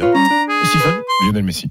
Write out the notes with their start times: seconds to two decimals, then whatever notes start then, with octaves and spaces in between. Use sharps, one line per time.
0.02 F4 B4 C#5
0.15 G3 C#4 A#5
0.31 D4
0.49 G#4
0.80 B4
1.09 C6